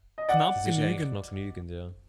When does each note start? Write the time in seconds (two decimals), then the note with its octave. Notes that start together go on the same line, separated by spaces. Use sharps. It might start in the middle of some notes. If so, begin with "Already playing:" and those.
0.18 D#5
0.28 D5 F#5